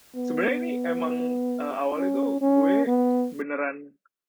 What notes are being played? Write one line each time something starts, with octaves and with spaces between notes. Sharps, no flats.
B3
C#4
C#4
B3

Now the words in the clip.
sebenarnya ini emang eh, awalnya tuh gue beneran